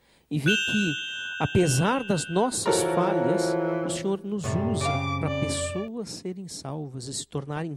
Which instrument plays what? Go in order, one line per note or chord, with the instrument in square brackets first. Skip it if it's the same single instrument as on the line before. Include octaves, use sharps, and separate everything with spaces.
[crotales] F#6 G6 E7 F7 G7
[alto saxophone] E3 [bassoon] F3 [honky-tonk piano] F#4 A4 A#4 [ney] C#5
[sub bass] F#2 [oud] A2 C3 G3
[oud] C#3 C4 F5 [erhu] D6
[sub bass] F2 [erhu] D5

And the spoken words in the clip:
E ver que, apesar das nossas falhas, o Senhor nos usa para pessoas serem salvas e se tornarem